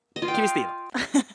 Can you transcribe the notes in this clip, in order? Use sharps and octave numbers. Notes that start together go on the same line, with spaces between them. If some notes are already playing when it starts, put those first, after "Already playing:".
D#5
F4
G5
F5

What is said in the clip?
Kristina.